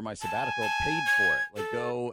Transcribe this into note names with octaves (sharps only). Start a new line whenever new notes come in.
G#5 A5
A5
G#6
A4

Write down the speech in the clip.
my sabbatical paid for it. Like go